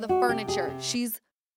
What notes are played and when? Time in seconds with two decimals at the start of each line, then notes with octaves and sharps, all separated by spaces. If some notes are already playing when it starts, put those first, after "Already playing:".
Already playing: G#3
0.09 F#4
0.29 C3 G4
0.48 G#4
0.68 C3